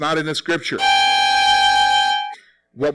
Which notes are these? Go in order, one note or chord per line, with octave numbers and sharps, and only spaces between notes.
G5 G#5